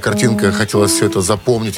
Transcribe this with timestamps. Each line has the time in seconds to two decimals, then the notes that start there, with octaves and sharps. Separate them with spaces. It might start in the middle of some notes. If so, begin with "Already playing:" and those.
0.11 G#3
0.75 E4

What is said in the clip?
картинка, хотелось все это запомнить,